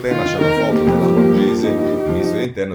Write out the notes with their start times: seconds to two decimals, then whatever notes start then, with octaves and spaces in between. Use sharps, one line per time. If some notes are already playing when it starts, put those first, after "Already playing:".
0.10 D#3 F4
0.26 D#3
0.41 D#3 A#4
0.56 C4
0.72 A#3 G4
0.87 F2
1.02 F3
1.17 A#3
1.33 G2
1.48 F3
1.63 D#4 G4
1.78 D#4
1.94 D#4
2.09 F3
2.24 D#4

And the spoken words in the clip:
tema c'è una foto della Morgese, il ministro dell'interno